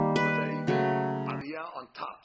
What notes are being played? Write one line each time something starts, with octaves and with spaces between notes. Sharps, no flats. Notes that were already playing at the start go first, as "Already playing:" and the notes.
Already playing: D#3 G3 A#3
B4
C#3 F#3 A3